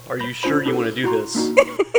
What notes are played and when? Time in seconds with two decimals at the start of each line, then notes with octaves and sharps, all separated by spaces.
0.20 B5 G6 A#6
0.43 C#4 D4 F4 C5 B5
0.66 D4 E4 G4 A4
1.04 E4 F#4 A#5 C6
1.35 A#3 D4 D#4 F#4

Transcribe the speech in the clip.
Are you sure you want to do this?